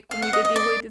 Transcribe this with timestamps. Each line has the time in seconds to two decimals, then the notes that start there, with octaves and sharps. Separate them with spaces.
0.11 F5
0.22 F#5
0.33 D#5
0.45 D#5
0.56 D5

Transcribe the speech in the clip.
comida de rua e de